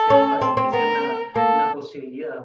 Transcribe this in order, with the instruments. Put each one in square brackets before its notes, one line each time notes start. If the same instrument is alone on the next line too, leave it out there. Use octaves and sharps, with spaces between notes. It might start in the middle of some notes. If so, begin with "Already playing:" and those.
Already playing: [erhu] A4
[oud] C#4
C4
C4
[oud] B3 [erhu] A#4
[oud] A#3 [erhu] A4